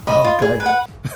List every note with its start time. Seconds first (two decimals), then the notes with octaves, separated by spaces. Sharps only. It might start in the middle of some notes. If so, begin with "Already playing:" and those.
0.07 D#5 B5
0.24 F4
0.42 G#4
0.60 B4
0.66 F#5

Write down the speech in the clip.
Ah, geil.